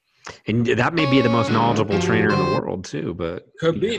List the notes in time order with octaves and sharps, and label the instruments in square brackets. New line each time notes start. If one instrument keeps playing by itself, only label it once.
[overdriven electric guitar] C#4 C#5
[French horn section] D#2 [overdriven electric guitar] D3 G#3 [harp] F#6
[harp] G2 [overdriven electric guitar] F3 [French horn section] F#4 G4
[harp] D3 F#3 G3 [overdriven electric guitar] C5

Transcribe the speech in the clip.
And that may be the most knowledgeable trainer in the world too, but could be,